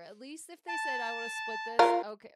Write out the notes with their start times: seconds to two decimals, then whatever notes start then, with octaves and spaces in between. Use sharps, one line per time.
0.68 A5
1.79 F4 A#4